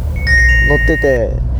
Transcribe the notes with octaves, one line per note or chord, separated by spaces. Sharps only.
C#7
A#6
C7
F7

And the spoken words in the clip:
乗ってて